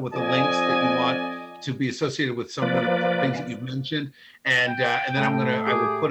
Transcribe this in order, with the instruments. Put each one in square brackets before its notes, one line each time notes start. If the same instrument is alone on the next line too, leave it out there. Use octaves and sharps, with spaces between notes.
[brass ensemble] F2 D5 D#5 G#5
[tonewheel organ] F3 A#3 B4 D5
[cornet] G5
[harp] A2 A3
[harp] G4 D6 [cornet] G#4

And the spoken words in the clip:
with the links that you want to be associated with some of the things yes. that you've mentioned, and uh, and then I'm gonna I will put